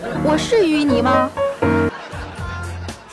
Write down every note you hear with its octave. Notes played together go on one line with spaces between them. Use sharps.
D#2 D#3 F#3
F#2 D#3 A#3 C#5
C#5
D#5
C#5
F#2 D#3 A#3 A#4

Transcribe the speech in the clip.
我是淤泥吗？